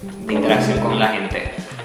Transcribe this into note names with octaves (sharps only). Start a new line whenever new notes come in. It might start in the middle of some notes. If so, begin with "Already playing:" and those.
G3
D4 D#4 G#4 A4 B4 C#5
C3 G#3 A3 E4 G4 E5